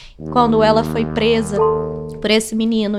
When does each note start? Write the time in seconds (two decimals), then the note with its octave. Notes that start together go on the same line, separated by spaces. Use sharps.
0.19 D#2
1.57 A4 A5 C6